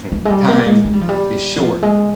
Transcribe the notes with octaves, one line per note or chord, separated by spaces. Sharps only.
F3
G#3
G3
A#3
G#3
G#3
G3
F3
G3
F3
G#3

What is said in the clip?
Time is short.